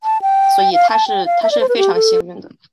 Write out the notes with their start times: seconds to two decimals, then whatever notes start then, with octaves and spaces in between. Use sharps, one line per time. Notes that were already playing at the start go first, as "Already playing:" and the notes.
0.03 A5
0.22 G5
0.73 F5
0.90 A5
1.08 G5
1.25 F5
1.42 E5
1.51 D5
1.60 C5
1.69 B4
1.77 G4
1.95 A4